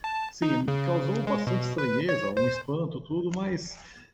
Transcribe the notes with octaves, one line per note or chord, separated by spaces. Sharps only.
A5
D#4
C#3
G#3
B2
B4
C#5
C5